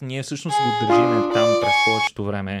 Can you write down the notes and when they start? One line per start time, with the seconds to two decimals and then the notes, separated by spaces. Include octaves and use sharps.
0.50 G#4
0.90 D4 F4 C6 D#6
1.33 D5
1.65 G#5 C#6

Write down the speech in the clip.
Ние всъщност го държиме там през повечето време.